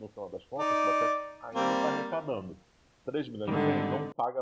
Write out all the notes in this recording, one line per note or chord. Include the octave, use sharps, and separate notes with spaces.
D#4 D5
G3 A#3 C4
G#2 D3 D#3 G3 C4 D#4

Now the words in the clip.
no final das contas, o basquete ainda está arrecadando. 3 milhões e 100 não paga